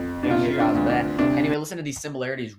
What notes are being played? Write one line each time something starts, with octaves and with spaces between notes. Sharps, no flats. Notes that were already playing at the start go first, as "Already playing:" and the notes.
Already playing: F2
D4
C3 F4
D4
D2
D4
C3 D4